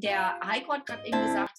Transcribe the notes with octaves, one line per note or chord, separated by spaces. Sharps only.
F4 G4
D#5
D2 C4 D4 E4 A5